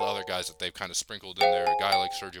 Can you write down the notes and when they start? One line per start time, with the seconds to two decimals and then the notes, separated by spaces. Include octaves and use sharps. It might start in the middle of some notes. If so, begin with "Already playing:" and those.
Already playing: A#4 C#5 F#5 A5
1.41 G#4 C5 F5 G5
1.67 G#5
1.92 G5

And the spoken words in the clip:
the other guys that they've kind of sprinkled in there. A guy like Serge